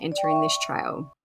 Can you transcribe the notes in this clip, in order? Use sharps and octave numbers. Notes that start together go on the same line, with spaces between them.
D5
G5
C#6
E5
C#6